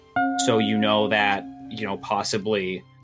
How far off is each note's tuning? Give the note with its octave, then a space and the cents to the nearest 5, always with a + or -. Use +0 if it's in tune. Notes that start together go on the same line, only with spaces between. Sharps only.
C#4 -45 F5 +45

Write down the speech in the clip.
So you know that you know possibly